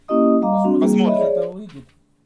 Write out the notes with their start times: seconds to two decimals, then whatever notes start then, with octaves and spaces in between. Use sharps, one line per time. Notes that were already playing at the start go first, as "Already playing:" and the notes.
0.08 A#3 C#4 E4 G4 D#5 D#6
0.42 G3 D#5 F5 A#5 D6
0.64 C4 D4 F#4
0.81 G3 A#3 G#4
1.05 C#5 D#5 E5 B5
1.18 G#4 C#5 D5